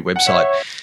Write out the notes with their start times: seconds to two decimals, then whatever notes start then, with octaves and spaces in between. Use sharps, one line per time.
0.16 F#5
0.27 C#5 E5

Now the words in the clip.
website